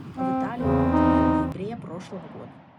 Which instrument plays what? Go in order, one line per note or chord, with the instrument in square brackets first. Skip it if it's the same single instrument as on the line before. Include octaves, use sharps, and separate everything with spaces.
[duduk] C4
[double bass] E2 C4 [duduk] C#3
[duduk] D#4